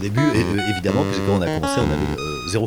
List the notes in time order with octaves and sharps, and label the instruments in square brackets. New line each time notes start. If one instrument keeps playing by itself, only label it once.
[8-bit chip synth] E4
F2
F#5
G2
D#3
C#4
D2
D#6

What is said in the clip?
début, évidemment, puisque quand on a commencé, on avait zéro